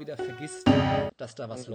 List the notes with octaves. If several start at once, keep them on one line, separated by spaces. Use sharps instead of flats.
F#4
G#1 F2 G#2 C#3 G5 F7